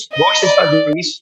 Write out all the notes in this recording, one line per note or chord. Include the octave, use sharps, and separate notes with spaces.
D#5
D5